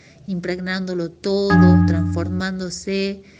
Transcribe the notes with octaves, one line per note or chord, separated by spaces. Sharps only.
F#2 F3 D4 G#5 D#6 G#6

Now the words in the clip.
impregnándolo todo, transformándose